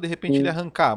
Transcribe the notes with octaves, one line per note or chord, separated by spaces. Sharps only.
C#3